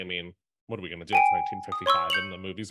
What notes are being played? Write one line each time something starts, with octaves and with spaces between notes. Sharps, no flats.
G5 G#5 D7
D#6
C#5 C6 C#6 E6
G6 C#7 F7 F#7